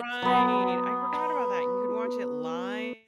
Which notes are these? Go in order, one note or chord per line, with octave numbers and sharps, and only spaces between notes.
F#3 B3